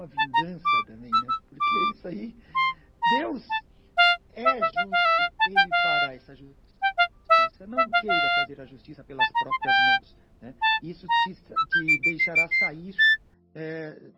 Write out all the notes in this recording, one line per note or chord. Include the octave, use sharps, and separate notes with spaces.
A5
A#5
D6
E6
E6
D6
C6
A#5
A5
F5
E5
E5
F5
F5
E5
F5
A5
G5
F5
G5
F5
E5
E5
F5
F5
A5
A#5
C6
A5
G5
A5
A#5
E6
G6
D7
D7
C7
D7
C7
A6